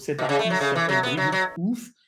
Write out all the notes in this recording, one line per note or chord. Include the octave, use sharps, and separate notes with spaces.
B2
C#3
A3
F#3
C#3
E3
F#3
B3
F#3
F#3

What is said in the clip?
cette artiste s'appelle Brigitte Ouf